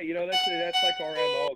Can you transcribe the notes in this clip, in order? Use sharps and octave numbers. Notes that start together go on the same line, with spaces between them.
F#5
F#5
B4